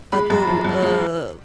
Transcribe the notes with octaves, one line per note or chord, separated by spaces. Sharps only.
G#3 B5
F#2
F3
F#2
G#3